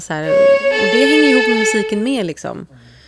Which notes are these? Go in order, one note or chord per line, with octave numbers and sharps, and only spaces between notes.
C#5
A4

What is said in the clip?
så här. Och det hänger ihop med musiken med. Liksom.